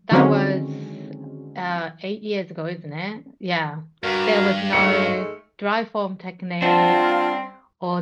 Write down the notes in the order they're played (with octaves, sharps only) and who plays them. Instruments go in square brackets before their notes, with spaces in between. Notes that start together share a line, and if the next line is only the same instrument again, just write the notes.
[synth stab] D3 D#3 F#3 G#3 C4 C#4
[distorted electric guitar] G2 [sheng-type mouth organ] F#4 A#4 F6
[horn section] G#2 G#3 A3 [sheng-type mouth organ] F5 C#6 [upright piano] C#7
[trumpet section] G3 C4 [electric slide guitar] D4 C5 F#5 [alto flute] F4 [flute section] A5